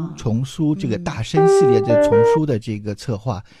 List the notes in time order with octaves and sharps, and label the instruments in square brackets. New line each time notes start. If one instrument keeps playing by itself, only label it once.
[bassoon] G4
D4
A#4